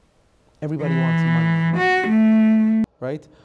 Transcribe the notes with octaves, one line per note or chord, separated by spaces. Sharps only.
E3
F#4
A3